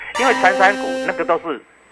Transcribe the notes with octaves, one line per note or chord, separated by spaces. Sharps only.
D5 A#5 B5
C4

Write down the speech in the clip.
因为传产股那个都是